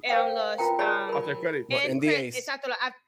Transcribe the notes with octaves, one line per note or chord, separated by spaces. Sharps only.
A#4 C5 F5 G5
F4 A#4 G5 A#5
G4 G#4 C#5 D5 A5 B5
A#4 B5